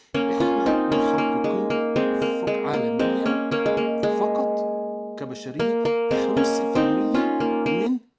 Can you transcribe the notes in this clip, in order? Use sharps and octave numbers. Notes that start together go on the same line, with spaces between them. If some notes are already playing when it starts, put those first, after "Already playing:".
A#3 C#4
C#4 F4
C4 D#4
A#3 C#4
A#3
G#3
A#3
G#3 C4
A#3
G#3
A#3
G#3 C4
A#3 C#4
A#3 C#4
G#3
A#3
G#3
A#3
A#3
G#3 C4
A#3 C#4
C4 D#4
C#4 F4
A#3
A#3